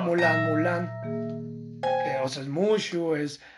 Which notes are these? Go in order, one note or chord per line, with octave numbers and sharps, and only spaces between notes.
A#2 F#3 E5 A#5
D#3 A#3 G#4
C5 G5 G#5